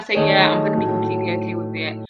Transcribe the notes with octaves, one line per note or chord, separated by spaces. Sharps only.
D#3 A3 D#4 G#4 C#5
A2 F#3 A3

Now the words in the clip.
to say, yeah, I'm gonna be completely okay with it.